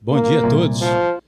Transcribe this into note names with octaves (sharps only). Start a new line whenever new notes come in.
A#3
C2 A#2
F3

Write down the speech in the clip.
Bom dia a todos.